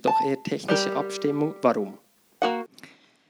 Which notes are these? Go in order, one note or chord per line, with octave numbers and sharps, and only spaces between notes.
A5
G3 G4 A#4
A#3 F#4 F#5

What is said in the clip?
doch eher technische Abstimmung. Warum?